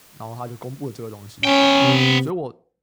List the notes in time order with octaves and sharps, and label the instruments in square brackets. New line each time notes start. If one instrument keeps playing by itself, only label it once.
[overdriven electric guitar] B3 G5 [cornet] C#4
[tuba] C3